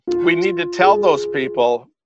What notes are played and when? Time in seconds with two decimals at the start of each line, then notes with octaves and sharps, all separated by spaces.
0.07 F4
0.82 G#4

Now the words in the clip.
we need to tell those people